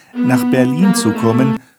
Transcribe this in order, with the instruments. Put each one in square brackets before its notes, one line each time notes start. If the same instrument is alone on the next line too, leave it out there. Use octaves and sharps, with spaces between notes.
[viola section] B3
A#3
A3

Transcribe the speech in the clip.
nach Berlin zu kommen,